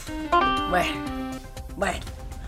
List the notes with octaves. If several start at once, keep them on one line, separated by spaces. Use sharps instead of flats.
D#4
D4
F4
C4 G4
D4
D#4
D4
C4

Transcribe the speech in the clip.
Bueno, bueno.